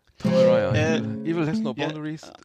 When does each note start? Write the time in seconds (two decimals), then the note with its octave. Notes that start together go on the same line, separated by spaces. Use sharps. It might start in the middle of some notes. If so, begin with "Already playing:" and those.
0.25 C#3 F3 G#3 C4
0.71 G2 A#2
0.88 A3 B3 C#4
1.53 A3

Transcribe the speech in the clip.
Tom Araya. Äh, Evil, Evil has no ja, boundaries.